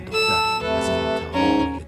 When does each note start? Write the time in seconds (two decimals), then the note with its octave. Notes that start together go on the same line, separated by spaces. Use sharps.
0.13 A4 E6
0.62 C3 A3 A4 B4
1.33 G#2 C#4 A#4